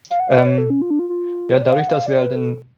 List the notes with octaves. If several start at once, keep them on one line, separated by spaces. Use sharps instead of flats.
F5
F#5
F5
D5
C#5
A4
C#4
F4
D4
F4
F4
C#5
D5
F5
F#5
F5
D5
B4
A4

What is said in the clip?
Ähm, ja, dadurch, dass wir halt in,